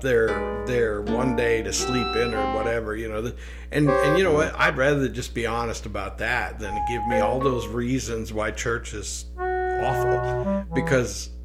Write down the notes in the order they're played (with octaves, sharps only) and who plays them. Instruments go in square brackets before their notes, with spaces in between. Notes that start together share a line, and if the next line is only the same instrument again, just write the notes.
[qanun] G#3 B4 D5
A#3 D4
[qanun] F#3 G4 [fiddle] E6
[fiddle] C4
[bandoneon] G4 C5 C#5
F#2
D#5 D6
[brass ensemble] G#5
[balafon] A#3 C5
[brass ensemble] A#4 C5 [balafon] C#6
[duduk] F#4
[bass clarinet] B2
G3
E3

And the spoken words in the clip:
their their one day to sleep in or whatever you know and and you know what? I'd rather just be honest about that than give me all those reasons why church is awful. Because